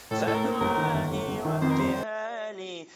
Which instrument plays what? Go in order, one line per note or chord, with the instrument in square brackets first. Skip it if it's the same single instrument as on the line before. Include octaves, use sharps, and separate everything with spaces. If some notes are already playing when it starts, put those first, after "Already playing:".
[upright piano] A2 [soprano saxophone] A4
[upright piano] A2 [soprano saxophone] A4
[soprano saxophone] A#4
[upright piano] A#3
[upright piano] G1 [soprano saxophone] A#4
[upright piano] D#3
G1
G1
G1
D#3
[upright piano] F2 [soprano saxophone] C5
[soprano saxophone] A#4
[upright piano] G1 [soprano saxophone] C5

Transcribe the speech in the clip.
فدعائي وابتهالي